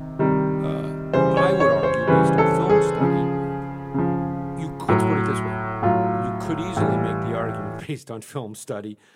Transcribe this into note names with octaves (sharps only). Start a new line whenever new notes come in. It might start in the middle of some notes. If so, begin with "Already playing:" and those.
Already playing: C3 D#3
C3 D#3 G3
C#3 E3 G3 C5
C#5
C#5
C5
C#3 E3 G3 B4
A4
G#4
C#3 F3
C#3 F3
A2 F#3
A2 F#3 F4
A2 E3 G3